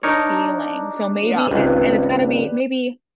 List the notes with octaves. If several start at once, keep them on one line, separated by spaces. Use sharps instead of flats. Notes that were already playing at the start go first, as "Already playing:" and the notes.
D4 D#4 A#4 C#5
G#1 C#2 G3 B4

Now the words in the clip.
the feeling. So maybe Yeah. and, and it's gotta be maybe